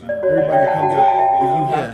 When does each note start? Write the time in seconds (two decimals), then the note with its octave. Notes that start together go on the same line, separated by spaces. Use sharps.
0.09 D5
0.23 F#4 C#5
0.38 D5 F#5
0.52 C#5 E5 G5
0.67 F#5 A5
0.82 F#4 F#5 A5
0.98 G5
1.08 F#4 A5
1.18 E5 G5
1.41 F#4